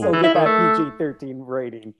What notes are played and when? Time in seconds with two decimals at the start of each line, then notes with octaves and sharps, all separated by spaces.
0.02 G#3
0.13 E3
0.24 E4
0.35 D#3
0.46 A3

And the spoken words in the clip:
still get that PG thirteen rating.